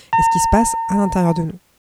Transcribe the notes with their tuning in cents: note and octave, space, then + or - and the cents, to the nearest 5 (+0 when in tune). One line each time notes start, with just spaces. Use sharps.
A#5 -40